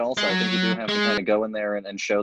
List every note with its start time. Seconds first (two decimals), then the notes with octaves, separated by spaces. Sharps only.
0.17 G#3
0.29 F#3
0.89 G#3